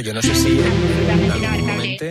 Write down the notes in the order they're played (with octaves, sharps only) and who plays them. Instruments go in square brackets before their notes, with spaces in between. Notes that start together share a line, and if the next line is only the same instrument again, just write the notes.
[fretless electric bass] D#1 [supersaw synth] C4 E4
[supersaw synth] E3 F3 G3
E2 C#6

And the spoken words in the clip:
Yo no sé si en, en algún momento...